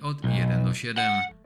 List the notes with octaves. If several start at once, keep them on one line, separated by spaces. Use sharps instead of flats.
B1
F#5